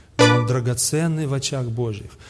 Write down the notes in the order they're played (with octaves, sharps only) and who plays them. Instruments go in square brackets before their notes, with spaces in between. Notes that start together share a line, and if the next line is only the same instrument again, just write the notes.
[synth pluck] D4 B4 D6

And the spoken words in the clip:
но он драгоценный в очах Божьих,